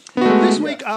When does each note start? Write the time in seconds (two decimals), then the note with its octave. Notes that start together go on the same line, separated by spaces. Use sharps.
0.17 B3
0.21 F#4
0.26 A3
0.30 G#3